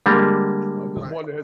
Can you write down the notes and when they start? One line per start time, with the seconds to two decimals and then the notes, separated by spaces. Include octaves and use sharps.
0.06 D3 G3 G#3 A#3